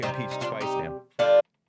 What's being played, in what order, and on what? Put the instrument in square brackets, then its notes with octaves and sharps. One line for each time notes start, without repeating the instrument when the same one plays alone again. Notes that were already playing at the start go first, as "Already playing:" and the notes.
[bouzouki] C3 G3 C4 D#4
D#4
D4 F4
D#4 G4
D3 G3 D4 F4